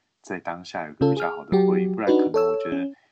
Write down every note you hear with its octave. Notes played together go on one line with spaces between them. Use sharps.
C#3 C#4 F4 A4
G#4 F6
F#3 F#4 G4
D4 D#4 F#4 B4
A4 C#5 E6
C#4